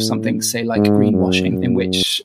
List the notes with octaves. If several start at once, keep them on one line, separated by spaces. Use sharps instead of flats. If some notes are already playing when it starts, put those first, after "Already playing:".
Already playing: A2
G#2
F#2
F#2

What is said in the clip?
something, say, like greenwashing, in which